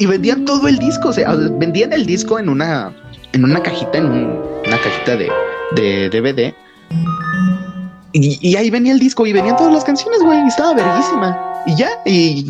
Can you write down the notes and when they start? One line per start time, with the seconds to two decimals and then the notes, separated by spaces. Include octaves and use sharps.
0.17 C#4
0.65 A#2
0.78 E5
1.18 A3
1.39 F4
2.05 A3
3.50 F3 E4 C#5
3.97 C2 D#4 E5
4.65 F#4 D5
5.28 A#4 C5
6.91 E3
7.06 D#6
7.21 D#6 A6
7.33 F#3
9.37 C3 C4 F#5
10.21 F5 A5 A#5
10.78 F3 F#4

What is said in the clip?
y vendían todo el disco. O sea, vendían el disco en una, en una cajita, en un- una cajita de, de DVD. Y, ahí venía el disco y venían todas las canciones, güey. Y estaba verguísima. Y ya, y,